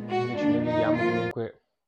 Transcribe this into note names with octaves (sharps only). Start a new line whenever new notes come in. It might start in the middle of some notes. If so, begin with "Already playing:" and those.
Already playing: A#2 G#3 B3
F#4
F2 D#3 A#3 D4
D#4
F2 F3 A#3 F4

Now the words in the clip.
invece noi viviamo comunque